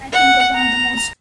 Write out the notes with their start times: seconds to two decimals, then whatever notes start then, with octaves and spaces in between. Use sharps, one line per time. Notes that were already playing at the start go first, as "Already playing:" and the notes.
0.12 F#5
0.55 A#5